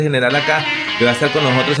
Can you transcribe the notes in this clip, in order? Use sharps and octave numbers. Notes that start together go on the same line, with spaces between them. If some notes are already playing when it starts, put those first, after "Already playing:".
C4
D4
D#4
F4
D4
D#4
G#3
B3
G#3
G3
F3